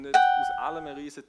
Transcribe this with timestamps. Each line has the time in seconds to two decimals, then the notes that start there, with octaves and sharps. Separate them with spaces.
0.14 F#5 G5